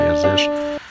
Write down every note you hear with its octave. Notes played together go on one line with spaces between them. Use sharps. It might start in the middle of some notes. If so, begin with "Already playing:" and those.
Already playing: D4
D4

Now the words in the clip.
érzés,